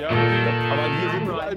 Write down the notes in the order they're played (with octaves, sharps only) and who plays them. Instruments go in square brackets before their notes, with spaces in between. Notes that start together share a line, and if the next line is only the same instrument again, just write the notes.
[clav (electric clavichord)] A#2 [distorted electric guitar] D#3 [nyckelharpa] A4